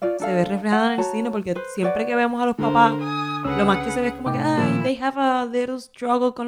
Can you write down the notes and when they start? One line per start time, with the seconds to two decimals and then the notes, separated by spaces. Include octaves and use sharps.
0.02 F4 C#5 D5 F5
0.20 D4 A4 F5
0.72 F#5
0.98 F#4 C#5 A5 A#5
1.55 B4 C5
1.83 B4 C#5 D5 F#5
2.58 D3 A#4 C5
3.02 G#5 D#6
3.45 C#2 C#4 G#4 B4 F#5 E6
4.26 A2 C3 D#4 G5 D6
4.58 A#2 D#3 F3 A#3 E4